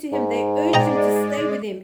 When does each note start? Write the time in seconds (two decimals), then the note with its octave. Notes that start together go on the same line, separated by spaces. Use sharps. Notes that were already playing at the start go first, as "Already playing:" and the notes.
0.12 G#2
0.73 G#3 D5 D#5 G5 A#5